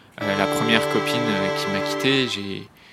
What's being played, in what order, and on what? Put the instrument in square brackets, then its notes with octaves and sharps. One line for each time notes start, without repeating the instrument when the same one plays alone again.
[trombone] D3 [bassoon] D4 [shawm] E4 [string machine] G4 C6